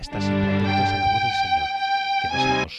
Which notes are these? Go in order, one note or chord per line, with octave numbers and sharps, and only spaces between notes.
G2 D3 G3 D4
G5
G5
C3 G3 C4 D#4 G#5